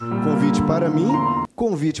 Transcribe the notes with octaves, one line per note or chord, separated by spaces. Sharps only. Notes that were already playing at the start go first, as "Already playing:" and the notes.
Already playing: A#2 E6
G3
A#3
D3
F3
A#3
A#5
E2 C6